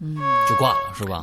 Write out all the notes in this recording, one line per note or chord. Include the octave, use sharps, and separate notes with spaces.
C#5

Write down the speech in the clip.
嗯，就挂了是吧？